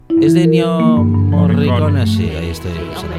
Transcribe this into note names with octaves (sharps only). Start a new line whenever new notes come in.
E4
E3
A#4
F3
A#3
G2
G2
F3
A#3
G2
G2
A3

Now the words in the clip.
Es de Ennio Morricone, Morricone. sí, ahí estoy Sí, usando hombre.